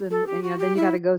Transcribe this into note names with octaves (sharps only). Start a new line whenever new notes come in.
A4
G4
F#4
G4
E4